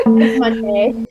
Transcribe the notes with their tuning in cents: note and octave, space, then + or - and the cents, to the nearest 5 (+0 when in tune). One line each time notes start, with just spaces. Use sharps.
A3 +40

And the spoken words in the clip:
monday.